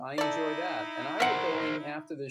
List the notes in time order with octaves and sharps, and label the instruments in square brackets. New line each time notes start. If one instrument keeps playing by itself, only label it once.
[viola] D#4 E4 [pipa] A4 D5
[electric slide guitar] A#4 C5 [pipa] E5 F#5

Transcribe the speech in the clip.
I enjoy that, and I will go in after the